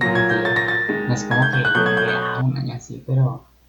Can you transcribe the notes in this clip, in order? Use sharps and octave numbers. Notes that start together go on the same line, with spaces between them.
A#2 F#3 A#3 A#6
G#6
G6
A6
A#6
A6
D#3 G#3
G#6
G6
G6
F#6
B2 F#3 A3 G6
G#6
G6
G6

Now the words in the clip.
he sentido. No es como que llegué a un año así, pero